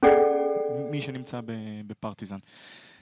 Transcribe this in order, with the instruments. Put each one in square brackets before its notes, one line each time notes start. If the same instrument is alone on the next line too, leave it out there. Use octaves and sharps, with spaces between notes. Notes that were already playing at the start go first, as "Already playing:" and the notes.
[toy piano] C#4 G#4 A4 D5 F#5 G5